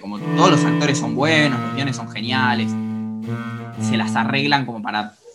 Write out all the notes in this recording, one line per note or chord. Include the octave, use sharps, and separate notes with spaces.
D3 E3
A#2
A2
A#2
A2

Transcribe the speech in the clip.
Como todos los actores son buenos, los guiones son geniales. Se las arreglan como para